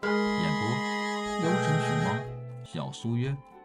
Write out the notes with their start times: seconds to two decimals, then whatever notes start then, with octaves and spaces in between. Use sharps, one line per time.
0.03 G#3 G#4 A#4 D#5 B5 C6 F6
1.43 B2 A3 G5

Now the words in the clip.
演播优生熊猫、小苏约、